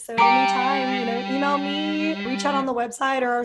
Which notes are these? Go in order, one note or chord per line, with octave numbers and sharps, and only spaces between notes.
G3 G5 A#5 D6 D7